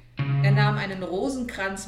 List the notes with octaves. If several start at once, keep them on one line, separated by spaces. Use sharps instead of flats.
C#3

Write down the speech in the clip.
Er nahm einen Rosenkranz